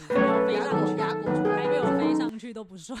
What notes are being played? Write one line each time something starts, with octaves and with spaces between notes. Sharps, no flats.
B4
F#3 A3 C#4 C#5
A4
B4
G#4
D#3 F#3 B3 A4
A4
D#3 F#3 B3 B4
G#4
B4
F#3 C#4 A4
D#4